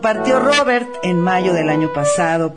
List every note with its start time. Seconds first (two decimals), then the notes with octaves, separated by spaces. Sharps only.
0.13 A2 E3 A3 F#4
0.74 B4
1.36 E2 E3 A3
1.66 B4
1.97 D5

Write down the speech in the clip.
partió Robert en mayo del año pasado,